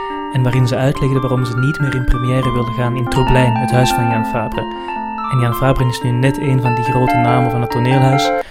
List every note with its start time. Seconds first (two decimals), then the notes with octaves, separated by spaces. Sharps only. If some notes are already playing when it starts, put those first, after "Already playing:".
Already playing: G4 A#5
0.10 D4
0.32 D4
0.53 G4
0.74 G4
0.94 D4 C6
1.16 D4 D6
1.38 G4 F6
1.58 G4 F6
1.80 D4
1.86 G6
2.01 D4
2.14 D6
2.22 G4
2.42 A3 C6
2.64 A3
2.85 F4
3.07 C4
3.16 A#5
3.27 A3 A5
3.48 A3
3.56 G5
3.70 F4 G5
3.83 A5
3.90 C4
4.11 A3 A5
4.33 A3
4.53 F4 A#5
4.75 C4
4.88 A5
4.96 A3 A#5
5.18 A3 E6
5.24 D6
5.39 F4
5.52 C6
5.60 C4
5.80 A4 A#5
6.01 D4
6.23 D4
6.44 A4
6.65 A4 A5
6.86 D4 A5
7.07 D4 F5
7.28 A4 G5
7.50 A4
7.70 D4 A#5
7.91 D4 G5
8.12 A4 F5
8.25 C5